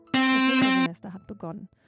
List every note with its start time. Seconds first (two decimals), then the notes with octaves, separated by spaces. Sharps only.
0.14 C4
0.62 C4